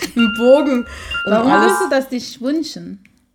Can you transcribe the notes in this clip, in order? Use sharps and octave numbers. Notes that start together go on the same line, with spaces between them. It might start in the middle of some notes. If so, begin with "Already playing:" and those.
F6 F7
F6 F7
G#5 B5 C6 D6 F6 G6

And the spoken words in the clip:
einen Bogen. Um warum alles. willst du das dich wünschen?